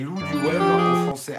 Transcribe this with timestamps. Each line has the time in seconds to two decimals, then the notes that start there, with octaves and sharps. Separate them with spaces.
0.16 F#2 D5
0.32 D4 D7
0.45 F3
0.59 G4
0.78 G#4